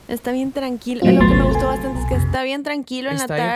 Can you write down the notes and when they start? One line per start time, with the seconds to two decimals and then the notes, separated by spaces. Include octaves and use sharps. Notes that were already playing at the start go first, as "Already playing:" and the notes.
1.02 A#2 F#3 A3 C4 F4
1.20 G#1 D2 A3 B3 C6 A6
1.32 C3
1.51 A4 G#5
1.95 B1
2.13 F2 C3